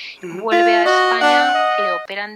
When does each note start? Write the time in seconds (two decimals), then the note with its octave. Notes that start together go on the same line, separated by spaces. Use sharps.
0.52 F4
0.85 F#4 D#5
1.21 D4 F#5
1.54 D#5